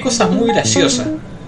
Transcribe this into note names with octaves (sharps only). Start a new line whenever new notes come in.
A#3
A4
C4
G#5
A2
C#4
B3
D#4